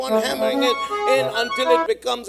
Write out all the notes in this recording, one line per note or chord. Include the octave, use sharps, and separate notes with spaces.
A3
D#2
A3
C#4
C#6
G#4
C3
F#6
C#6
E4